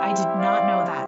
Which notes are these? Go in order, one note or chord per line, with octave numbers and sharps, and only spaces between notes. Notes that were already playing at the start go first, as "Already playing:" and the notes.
Already playing: G3 C4 E4 G4 E5 G5
D5 F5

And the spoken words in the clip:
I did not know that.